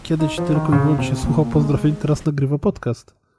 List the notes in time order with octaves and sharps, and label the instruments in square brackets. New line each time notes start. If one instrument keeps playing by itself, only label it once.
[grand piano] D#4
F3
D#3
C#3
C3
A#2
A#2
A#3
G#3